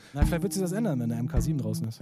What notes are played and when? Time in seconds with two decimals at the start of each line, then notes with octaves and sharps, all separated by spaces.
0.22 D#3
1.36 E3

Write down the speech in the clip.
Na, vielleicht wird sich das ändern, wenn der MK7 draußen ist.